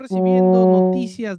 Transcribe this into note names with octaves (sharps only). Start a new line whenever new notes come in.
F#3